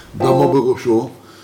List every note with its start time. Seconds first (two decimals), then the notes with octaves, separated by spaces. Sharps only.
0.20 F3 E5 G5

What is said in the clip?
דמו בראשו,